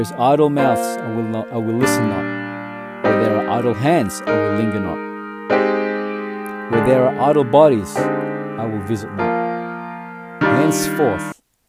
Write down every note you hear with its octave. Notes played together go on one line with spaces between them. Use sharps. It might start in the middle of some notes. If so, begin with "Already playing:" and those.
Already playing: F3
A#3 F4 C5
A#2 G3 D4
G3 C4 D#4 G4
G#3 D#4 A#4
G#3 C4 D#4 G4
D3 G#3 D4
D3 G#3 C4 D#4 G4
F3 A#3 F4 A#4
D#3 G3 D4 F4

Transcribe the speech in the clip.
is idle mouths, I will, not, I will listen not. Where there are idle hands, I will linger not. Where there are idle bodies, I will visit not. Henceforth,